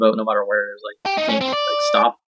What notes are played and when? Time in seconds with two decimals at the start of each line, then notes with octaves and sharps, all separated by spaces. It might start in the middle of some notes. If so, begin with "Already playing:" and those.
1.06 G4
1.18 D#4
1.29 C#4
1.41 C4
1.52 D5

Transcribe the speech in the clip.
boat, no matter where it is. Like, you can't like stop